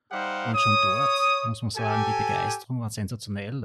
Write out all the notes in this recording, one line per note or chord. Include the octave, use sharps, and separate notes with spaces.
G3 D#4 G4 C5 F5 F#5
C#5 D#6
G4 A4 G#5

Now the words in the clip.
Und schon dort muss man sagen, die Begeisterung war sensationell.